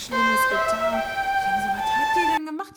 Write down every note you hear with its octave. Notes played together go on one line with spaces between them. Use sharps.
C5
E5
G5
A5